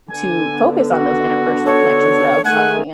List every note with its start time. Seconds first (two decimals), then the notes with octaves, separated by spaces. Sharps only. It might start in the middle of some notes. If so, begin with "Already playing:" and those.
0.10 D3 B3 G#5
0.92 F#4
1.66 A4 C#5
2.45 D#3 G#3 A3 F#5 G#5 F#6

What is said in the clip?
to focus on those interpersonal connections that I was talking